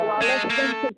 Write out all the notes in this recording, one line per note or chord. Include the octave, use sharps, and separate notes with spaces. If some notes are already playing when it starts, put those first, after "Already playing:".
Already playing: A3 A4
G#3
A#3